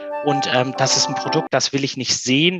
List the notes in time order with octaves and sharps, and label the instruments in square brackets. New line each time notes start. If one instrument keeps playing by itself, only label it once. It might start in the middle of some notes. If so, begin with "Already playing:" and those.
Already playing: [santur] G3 D4 G4
[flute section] A5
[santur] D4 G4 D5 [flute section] G5
[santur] F#3 C4 F#4 [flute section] G5
[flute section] A5
A5
G5
[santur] C4 E4 G4 [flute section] A5